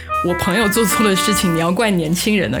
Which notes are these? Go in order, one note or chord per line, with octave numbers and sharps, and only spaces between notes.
D#5
E4
F4
E4
D4
D4
D4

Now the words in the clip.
我朋友做错的事情你要怪年轻人呢？